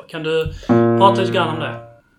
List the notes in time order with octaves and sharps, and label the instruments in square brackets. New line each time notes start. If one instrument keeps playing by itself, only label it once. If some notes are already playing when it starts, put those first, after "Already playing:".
[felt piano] A#2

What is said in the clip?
Kan du prata lite grann om det?